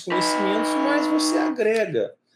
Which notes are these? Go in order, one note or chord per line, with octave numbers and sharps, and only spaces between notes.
D#4 B4